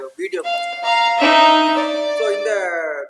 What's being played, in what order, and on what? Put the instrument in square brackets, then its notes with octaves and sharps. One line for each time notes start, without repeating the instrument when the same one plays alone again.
[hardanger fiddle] F5
F5 A#5
D#4 E5
D5